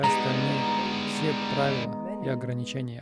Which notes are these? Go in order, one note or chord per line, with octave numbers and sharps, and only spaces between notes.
D3 G3 G#3 B3 D#4 A#5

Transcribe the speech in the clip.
остальные, все правила и ограничения,